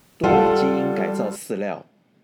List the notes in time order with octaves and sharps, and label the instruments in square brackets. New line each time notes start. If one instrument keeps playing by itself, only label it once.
[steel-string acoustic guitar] G3 [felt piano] F4 A4 F#5